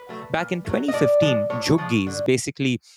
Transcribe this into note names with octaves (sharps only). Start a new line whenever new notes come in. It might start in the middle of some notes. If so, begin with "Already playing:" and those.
Already playing: B4
F#3 A3
A#2
F#3 A3
D#5
A2 D5
F3 G#3
A2 C#5
F3 G#3
D3